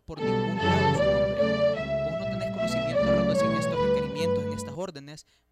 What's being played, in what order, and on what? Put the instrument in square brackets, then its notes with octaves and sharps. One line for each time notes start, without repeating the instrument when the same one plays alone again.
[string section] B1 B2 G3 A4
F#2 C#3 E3 G3 A4
C#2 B2 G3 D5
E2 C#3 F#3 A3 D5
C#2 C#3 G3 E5
B1 A2 G3
B1 B2 A3 E5
C#2 C#3 F#3 A3 D5
B1 A2 E3 G3 C#5
D2 D3 G3 B4
G2 F#3 A3 B4